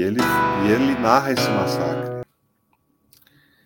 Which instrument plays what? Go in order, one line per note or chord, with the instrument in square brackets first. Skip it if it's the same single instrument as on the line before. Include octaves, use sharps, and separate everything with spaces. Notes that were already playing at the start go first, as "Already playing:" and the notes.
[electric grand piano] D2 B2 G3 [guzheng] E4 B4
[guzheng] B2 [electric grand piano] D3 C#4